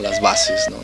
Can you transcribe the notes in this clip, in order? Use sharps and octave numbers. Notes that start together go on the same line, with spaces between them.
D#5
E5
F5
E5
D#5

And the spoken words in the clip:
Las bases, ¿no?